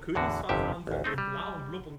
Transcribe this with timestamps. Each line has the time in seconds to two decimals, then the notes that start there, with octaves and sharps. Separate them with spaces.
0.15 E2 A2 D3 F#4
0.49 G1 F2 C3 G4 E5
0.87 A1 D2
1.04 A3 C4 D#4
1.18 G3